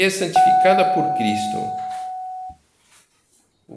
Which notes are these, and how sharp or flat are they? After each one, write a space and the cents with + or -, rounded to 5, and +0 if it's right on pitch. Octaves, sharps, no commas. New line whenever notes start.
F#5 +10